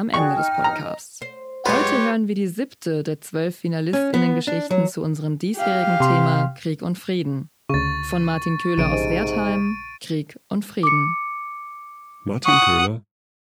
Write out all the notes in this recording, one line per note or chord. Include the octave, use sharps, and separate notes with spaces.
F#4 G#4 D5 G5 C#6
D#4 F6
A#5
D#5
C5
F#2 G#3 F4 G4 B4 C#5
C#4
B3
D4
F#3
G4 F5
C3 C6
D2 C#3 C#6 A6
A#1 C#3 D7 D#7
G#2 C3
D6 C#7
F#5 C#6 D#6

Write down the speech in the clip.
am Ende des Podcasts. Heute hören wir die siebte der zwölf FinalistInnen-Geschichten zu unserem diesjährigen Thema Krieg und Frieden. Von Martin Köhler aus Wertheim, Krieg und Frieden. Martin Köhler,